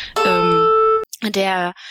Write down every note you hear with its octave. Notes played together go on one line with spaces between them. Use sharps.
A4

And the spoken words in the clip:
ähm, der